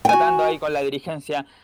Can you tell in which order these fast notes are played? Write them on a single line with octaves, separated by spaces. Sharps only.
G5 G#5 F#4